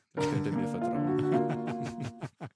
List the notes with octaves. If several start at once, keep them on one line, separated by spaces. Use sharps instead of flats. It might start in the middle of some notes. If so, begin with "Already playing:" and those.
D3 A#4
A#3
F4
D3
F#4
F#4
A#3 F4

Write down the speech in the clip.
Da könnt ihr mir vertrauen.